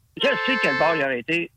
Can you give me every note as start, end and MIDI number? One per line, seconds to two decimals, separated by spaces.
0.22 1.01 69
0.22 1.02 72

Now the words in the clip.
je sais quel bord il aurait été.